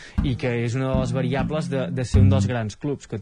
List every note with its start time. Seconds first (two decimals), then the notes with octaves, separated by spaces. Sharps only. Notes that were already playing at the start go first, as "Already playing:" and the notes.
0.18 D#3
0.94 E3 A#3
1.39 F3
2.14 G2 D3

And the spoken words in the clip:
i que és una de les variables de, de ser un dels grans clubs que